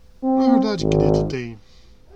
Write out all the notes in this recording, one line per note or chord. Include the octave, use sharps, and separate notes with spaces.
C4
G#1